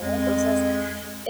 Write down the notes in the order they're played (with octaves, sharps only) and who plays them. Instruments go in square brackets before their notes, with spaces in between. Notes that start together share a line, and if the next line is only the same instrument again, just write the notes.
[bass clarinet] F2 [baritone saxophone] G#3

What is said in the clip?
¿no? Entonces, he